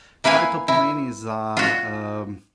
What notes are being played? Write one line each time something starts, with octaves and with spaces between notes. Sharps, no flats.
A#3 E4 B4 F5 G#5
E4
F4 F#4